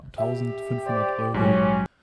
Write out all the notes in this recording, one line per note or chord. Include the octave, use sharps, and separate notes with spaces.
G4 E5
C5 D5
A#1 G#2 F#3 C#4